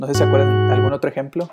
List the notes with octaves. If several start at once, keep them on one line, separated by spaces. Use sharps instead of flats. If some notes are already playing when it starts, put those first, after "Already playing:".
G#2 F#4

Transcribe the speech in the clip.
No sé si se acuerdan algún otro ejemplo.